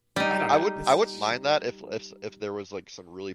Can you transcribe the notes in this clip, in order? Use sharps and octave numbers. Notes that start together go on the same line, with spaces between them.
G3 D#4